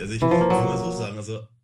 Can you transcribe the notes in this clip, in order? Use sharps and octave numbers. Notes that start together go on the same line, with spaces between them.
E3
F3
A#3
F#3